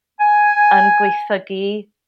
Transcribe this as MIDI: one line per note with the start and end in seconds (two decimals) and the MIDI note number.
0.20 1.28 80